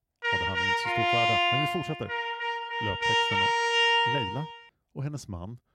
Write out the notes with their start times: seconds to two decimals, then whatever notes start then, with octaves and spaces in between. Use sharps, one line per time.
0.23 A#4
0.55 A#4
0.86 F4
2.09 A#4
2.39 A#4
2.70 A#4
3.01 A#4
3.31 A#4